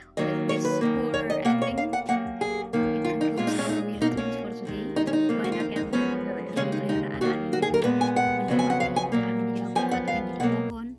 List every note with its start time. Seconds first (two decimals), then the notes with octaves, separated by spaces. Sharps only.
0.17 D#2 D#3 F#3 A#3 D#5
0.49 C#5
0.65 B4
0.81 F#2 D#3 A#3
1.14 C#5
1.30 D#5
1.45 A#3 F#5
1.50 B2
1.62 C#5
1.78 F5
1.93 F#5
2.09 F#2 F3 A#3 F#5
2.41 G#4
2.73 F#2 D#3 A#3
3.04 F4
3.21 D#4
3.36 A#2 G#3 B3 F4
3.47 D#4
3.59 C#4
3.69 D#4
4.01 B2 A#3 D#4
4.17 C#4
4.65 D#2 D#3 G#3
4.96 D#4
5.07 C#4
5.13 D#4
5.29 F2 D#3 A#3
5.44 F#4
5.52 F4
5.60 D#4
5.76 D#4
5.93 F#2 F3 G#3 B3 C#4
6.56 D#2 C#3 G#3 C#4
6.72 D#4
6.89 D#4
7.21 D#2 D#3 A#3 F#4
7.53 F#4
7.62 G#4
7.74 A#4
7.84 A#2 G#3 B3 B4
8.01 G#5
8.16 F#5
8.48 F2 C#3 F#3 B3
8.59 G#5
8.70 F#5
8.80 F5
8.96 G#5
9.12 A#2 F#3 A#3
9.75 F#2 F3 B3 G#5
9.91 F#5
10.08 F5
10.40 B2 F#3 A#3 F#5